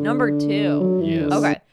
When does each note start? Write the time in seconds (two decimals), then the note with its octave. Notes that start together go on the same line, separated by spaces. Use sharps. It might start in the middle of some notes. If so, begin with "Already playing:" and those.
Already playing: D3
0.80 F#3
1.01 E3
1.21 D3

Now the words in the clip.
Number two. Yes. Okay.